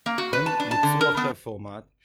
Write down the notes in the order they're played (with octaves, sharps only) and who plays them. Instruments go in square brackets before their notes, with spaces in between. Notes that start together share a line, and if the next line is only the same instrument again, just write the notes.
[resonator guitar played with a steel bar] A#3
F#4
B4
A5
D4
A5
D3
A#4
B3